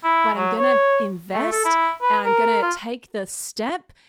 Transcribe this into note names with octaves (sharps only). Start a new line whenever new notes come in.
E4
F#3
C#5
A3
A4
E4
B4
A#4
F4